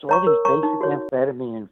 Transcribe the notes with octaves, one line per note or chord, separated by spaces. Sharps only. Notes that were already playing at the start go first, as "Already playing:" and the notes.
C#5 A#5 C#6
A#4
C#5 A#5 C#6
D#4
F#4 C#5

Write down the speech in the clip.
all these basic amphetamine